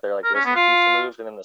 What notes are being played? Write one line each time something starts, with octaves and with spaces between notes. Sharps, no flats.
A#4
C#4
B3
F4